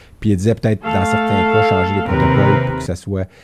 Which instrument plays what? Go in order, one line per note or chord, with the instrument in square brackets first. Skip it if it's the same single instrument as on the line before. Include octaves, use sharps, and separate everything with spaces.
[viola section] A3 A4 F5
[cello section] D#2 C3 [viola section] C4 A#4 B4